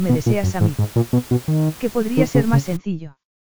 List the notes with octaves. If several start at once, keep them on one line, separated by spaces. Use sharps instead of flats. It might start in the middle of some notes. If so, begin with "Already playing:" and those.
B2
A#2
F#2
G#2
G#2
A#2
B2
B2
D#3
D#3
C#3
C#3